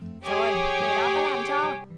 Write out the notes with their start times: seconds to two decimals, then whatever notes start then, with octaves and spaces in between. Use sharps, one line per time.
0.24 G4 G#4 C#5 G5 D6